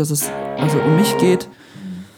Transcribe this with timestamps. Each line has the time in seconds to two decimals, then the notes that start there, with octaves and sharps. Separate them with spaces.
0.22 C#2
0.59 C#2 C3 A#4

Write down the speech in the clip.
dass es also um mich geht.